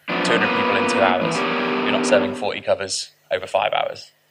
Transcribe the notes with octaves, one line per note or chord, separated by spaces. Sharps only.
F#2 F3 B3 D4
A#3 B3 C#4 F4 B4
A2 E3
B3 D4 G4 A#4 B4 C#5